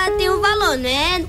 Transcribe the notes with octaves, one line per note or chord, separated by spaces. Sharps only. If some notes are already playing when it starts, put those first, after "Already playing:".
G#4